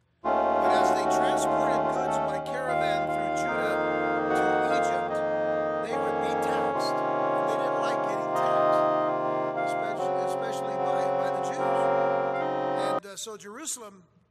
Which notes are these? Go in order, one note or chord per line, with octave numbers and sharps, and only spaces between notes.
D#2 D#3 A3 C#4 F4
F#4
F4
F#4
F#4
F4
F4
F#4
A3 A4
C#4 C#5
F4 F5
F4 F5
F2 D#3 A#3 D#4
F#4 F#5
F4 F5
D#4 D#5
C#4 C#5
C3 D#3 A#3 F4
D#4 D#5
F4 F5
C#3 F#3 C4 F#4
F#4
A#3 A#4
F5
D#4 D#5